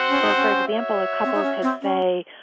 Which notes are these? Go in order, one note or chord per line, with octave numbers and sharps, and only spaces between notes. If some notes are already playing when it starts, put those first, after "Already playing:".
Already playing: C4 F#4 C5 F#5
C#4
D#4
C#4
F#4 C#5 E5
C4
D#4
C#4
C4
C#4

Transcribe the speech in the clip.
So, for example, a couple could say,